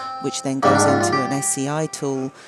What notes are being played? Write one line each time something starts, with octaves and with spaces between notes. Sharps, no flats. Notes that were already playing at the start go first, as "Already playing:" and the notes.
Already playing: C4
A#1 G#2 G3 A#3
D4
F4
F4
G4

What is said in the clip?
which then goes into an SCI tool,